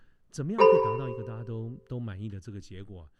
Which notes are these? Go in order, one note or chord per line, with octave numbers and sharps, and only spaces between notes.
G4 A4 C5 B5